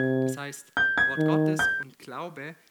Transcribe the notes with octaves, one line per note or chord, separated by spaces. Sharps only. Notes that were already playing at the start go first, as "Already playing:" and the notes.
Already playing: C3 G#6
G6
G#6
D#3
G6